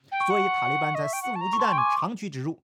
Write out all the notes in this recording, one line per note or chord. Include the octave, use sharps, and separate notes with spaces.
G5
C#6
F#5
D#5
E5
G5
F#5
A5
A#5
C#6
A5 C6
G5
G#5 D6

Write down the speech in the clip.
所以塔利班才肆无忌惮长驱直入。